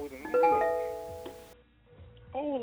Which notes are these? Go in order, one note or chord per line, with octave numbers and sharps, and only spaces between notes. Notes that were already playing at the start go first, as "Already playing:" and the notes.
D#4
B4
G#5
A4
E5